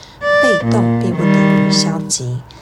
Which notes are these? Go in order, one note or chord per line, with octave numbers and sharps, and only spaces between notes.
D5
A#2
D#3 G3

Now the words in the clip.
被动并不等于消极。